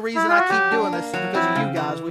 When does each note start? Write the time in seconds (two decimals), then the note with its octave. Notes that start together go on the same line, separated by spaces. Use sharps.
0.16 E4
0.28 F4
0.38 F#4
0.49 F#3 G4
0.72 D4
0.92 A#3
1.13 F#3
1.35 C4 E4
1.55 C#3
1.76 E3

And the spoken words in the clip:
reason I keep doing this is because of you guys. We